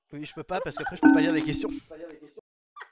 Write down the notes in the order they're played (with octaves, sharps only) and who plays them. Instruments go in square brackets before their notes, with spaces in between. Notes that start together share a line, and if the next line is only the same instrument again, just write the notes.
[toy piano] C#4 D#4